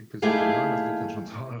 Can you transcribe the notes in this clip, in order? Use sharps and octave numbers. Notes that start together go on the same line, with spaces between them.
D#2 A3 E4 G4 G#4 F5